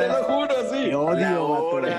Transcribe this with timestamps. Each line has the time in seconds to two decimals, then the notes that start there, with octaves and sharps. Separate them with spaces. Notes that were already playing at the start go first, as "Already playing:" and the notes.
Already playing: D5
0.10 E5
0.29 E5
1.07 E5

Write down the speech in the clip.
te lo juro, sí. Te odio,